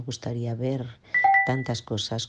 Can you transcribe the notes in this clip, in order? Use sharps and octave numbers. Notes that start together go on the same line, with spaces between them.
B6
G5
B6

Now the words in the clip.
gustaría ver tantas cosas,